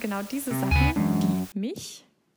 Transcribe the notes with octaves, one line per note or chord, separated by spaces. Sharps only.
C3
D2 C#3 B3 G#5
F#2 E3 G#3 D4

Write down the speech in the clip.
genau diese Sachen, die mich